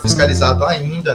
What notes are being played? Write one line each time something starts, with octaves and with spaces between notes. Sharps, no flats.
A2
E3
D#3
F2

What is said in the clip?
fiscalizado ainda,